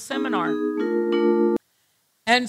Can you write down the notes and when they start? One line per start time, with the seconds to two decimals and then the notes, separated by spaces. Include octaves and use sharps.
0.11 B3 D#4 G#4
0.44 B3 D#4 G#4
0.77 A3 D4 F4 A#4
1.12 A3 D4 F4 A#4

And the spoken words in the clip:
seminar and